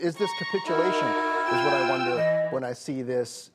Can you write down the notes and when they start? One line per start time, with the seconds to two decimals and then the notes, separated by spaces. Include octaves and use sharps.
0.17 A#5 C#6
0.66 D#4 E4 F#4 A#4
1.46 F4 G5 G#5 E6
2.16 E3 D#5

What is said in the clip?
Is this capitulation? Is what I wonder when I see this.